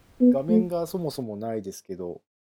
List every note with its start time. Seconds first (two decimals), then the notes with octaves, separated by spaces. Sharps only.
0.21 B3
0.49 A3